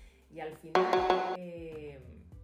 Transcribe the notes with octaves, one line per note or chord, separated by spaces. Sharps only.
F#3
F#3
F#3